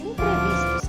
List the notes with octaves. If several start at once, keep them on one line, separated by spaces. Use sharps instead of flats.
A#1 F#2 C3 E3 F3 F4 D6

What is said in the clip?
imprevistos